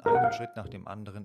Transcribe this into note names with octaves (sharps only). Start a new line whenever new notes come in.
A#4
F#5
F5